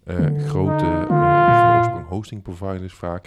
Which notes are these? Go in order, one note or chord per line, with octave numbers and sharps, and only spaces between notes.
D3
D#4
D3 F4
A#2